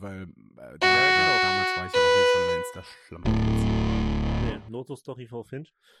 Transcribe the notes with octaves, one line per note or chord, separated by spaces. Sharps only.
F#4
B4
D1 A2